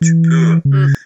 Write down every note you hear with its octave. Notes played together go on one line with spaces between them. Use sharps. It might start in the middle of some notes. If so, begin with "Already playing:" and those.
E3
C#3